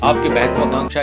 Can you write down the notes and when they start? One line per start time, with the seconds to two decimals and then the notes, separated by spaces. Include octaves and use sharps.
0.03 A#2 F#5
0.15 A#3 G4
0.28 F#3 A#4 B4 F5
0.41 F#3 C4 D#5 E5
0.55 F#3 A3 A#3 A#4
0.72 F#4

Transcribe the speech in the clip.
आपकी महत्वाकांक्षा